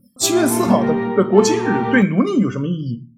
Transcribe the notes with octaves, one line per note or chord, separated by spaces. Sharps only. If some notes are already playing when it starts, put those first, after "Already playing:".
A#2 G3 A#3 E4 G4
F4 A4
G4 A#4
A#2 A3 F4 A4
G4 A#4